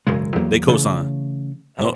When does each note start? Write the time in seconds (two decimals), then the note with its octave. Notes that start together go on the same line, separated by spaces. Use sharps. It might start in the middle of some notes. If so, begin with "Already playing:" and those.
0.07 E1 F#2 C#3 G#3
0.36 E2 F#3 A#3
0.68 C#3 E3 A3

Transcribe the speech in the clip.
They co-sign. I don't no.